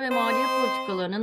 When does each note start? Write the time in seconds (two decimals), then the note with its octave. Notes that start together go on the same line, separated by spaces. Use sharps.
0.10 C4 C5 D#5 C6